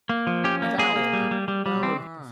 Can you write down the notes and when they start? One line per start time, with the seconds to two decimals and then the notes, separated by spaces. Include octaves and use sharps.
0.09 A#3
0.27 F3
0.44 C#4 G4
0.62 A#3
0.78 A#3 G#4
0.96 A#3
1.13 G3
1.31 G3
1.48 G3
1.66 G3
1.83 C4